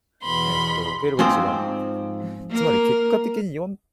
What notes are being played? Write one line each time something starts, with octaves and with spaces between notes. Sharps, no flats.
E2 B2 B5 C6
G#2 F3 C4 C6
A#3 A#4